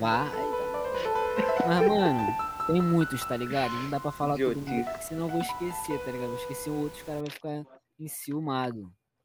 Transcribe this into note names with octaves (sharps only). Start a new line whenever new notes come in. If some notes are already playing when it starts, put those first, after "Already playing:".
B4
A4
B4
D5
C5
B4
A4
B4
C5
E5
F#5
G5
A5
A5
E6
E6
E6
F#6
E6
C6
F#5
E5
F#5
B5
A5
B4